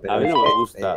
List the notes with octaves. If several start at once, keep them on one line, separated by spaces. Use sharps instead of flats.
F5
B5
C6